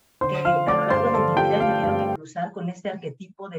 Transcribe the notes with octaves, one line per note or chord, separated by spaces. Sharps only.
D3 C5 C6
F3 F5 F6
A3 D5 D6
G2 C5 C6
D3 A4 A5
F3 G4 G5
A3 F5
G2 F5